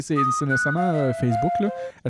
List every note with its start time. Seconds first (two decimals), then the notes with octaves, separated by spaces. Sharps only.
0.16 D#6
0.50 F#6
0.76 F5
0.93 E5
1.29 F5
1.66 C5